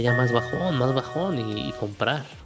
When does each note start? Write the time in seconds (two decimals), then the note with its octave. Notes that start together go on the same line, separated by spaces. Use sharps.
0.07 B2 F#4 D#5 A6 A#6